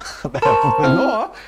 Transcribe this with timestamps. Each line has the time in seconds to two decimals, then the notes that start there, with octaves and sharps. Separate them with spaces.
0.42 A#4 C5 A5 C#6
0.84 C4 E4 F6